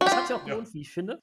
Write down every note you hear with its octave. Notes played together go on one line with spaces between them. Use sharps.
F#4
G4
F4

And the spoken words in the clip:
Es hat sich auch gelohnt, wie ich finde.